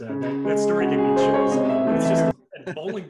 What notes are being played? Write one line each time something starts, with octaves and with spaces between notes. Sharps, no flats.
C#3
G#3
C#3 F#4
G#4
G#3 C5
C#5
C3 D#5
E5
E3 A3
E5